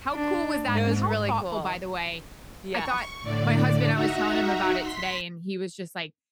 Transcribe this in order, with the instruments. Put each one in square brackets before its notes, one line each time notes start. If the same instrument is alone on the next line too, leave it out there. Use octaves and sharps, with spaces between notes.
[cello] D4
G#2
[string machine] C#6
A2 D3 D5
D#4 F#4 E5 F#5 A#5
C6 B6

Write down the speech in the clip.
How cool was that? It was really cool. By the way, I thought my husband, I was telling him about it today, and he was just like,